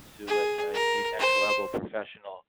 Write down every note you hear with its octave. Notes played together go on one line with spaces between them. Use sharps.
G#4
A#4
C5